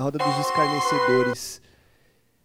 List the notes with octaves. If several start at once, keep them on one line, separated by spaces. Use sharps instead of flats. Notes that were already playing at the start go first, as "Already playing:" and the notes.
C4 F#4 C5 F#5 G5 C6
B4